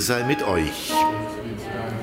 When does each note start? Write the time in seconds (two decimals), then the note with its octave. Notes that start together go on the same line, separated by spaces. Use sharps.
0.19 G#5
0.89 D#4 C5 D#5 A#5